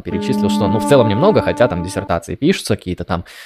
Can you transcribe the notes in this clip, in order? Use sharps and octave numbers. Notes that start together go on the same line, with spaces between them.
G#3 D4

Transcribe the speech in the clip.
перечислил, что, ну, в целом немного, хотя там диссертации пишутся какие-то там,